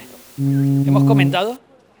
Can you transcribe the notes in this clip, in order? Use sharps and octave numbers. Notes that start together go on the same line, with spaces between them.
C#3
C#3